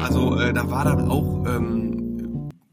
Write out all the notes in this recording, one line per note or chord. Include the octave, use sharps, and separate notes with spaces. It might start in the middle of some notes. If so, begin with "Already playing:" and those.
F2 C#3 F#3 A#3 D4
G1 F2 D3 F#3 B3
A#1 A#2 F3 G#3
D3